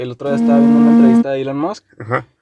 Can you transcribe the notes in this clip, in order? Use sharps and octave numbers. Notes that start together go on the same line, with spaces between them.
A#3